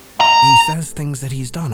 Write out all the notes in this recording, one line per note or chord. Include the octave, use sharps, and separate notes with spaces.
A#5